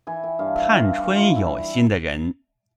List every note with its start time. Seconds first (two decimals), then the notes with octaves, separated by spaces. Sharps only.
0.07 E3 G#5
0.24 G5
0.39 G2 F5
0.55 E5
0.71 G2 F5
1.04 E3
1.15 F4
1.36 E3 E4